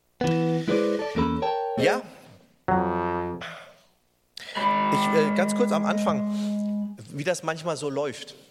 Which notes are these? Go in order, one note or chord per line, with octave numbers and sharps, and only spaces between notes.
E3 B3
G#3 E4 G#4 B4 C5 D5
A4 D5
E2 A#3 C#4 A4 B5
A#4 C#5 G5 A5
A3 G#4 C5 D#5
F2 F#3
G#3 B5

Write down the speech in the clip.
Ja, ich, äh, ganz kurz am Anfang, wie das manchmal so läuft.